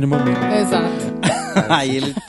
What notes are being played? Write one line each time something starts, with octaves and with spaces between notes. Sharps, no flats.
B3
D4
F#3 B3
D4
F#3 B3
E3 A3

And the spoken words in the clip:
de mamilo. Exato. Aí ele